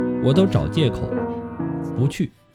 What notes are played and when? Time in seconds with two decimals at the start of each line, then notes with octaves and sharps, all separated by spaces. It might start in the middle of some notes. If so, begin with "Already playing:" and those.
Already playing: E2 B2 F#3 B3 D#4
0.34 G#2
0.75 F#3
1.11 B3
1.17 E2 A#3
1.59 C#3 E3